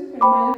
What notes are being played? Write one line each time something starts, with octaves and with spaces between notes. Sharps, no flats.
C5 G5 B5 D6